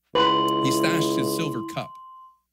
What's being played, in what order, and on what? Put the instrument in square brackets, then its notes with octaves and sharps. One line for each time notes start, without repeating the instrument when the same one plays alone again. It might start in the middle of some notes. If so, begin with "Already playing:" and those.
[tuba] C#2 [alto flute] E4 [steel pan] B4 [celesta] C6 F#7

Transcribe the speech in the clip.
He stashed his silver cup